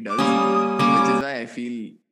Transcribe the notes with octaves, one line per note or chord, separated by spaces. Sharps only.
D6
G3 A#3 C#4 D#6
G3 A#3 C#4 D6